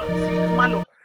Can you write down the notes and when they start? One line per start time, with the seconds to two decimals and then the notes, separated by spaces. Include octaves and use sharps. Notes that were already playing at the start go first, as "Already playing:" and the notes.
Already playing: D#4 A#4 D5
0.09 F3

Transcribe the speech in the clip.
Sí, es malo,